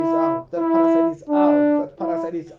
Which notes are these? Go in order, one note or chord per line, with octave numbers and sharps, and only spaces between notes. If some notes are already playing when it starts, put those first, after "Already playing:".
Already playing: E4
E4
D4
E4